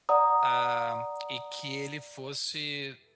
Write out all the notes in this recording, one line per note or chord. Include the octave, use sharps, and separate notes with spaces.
D5 F#5 A#5 D#6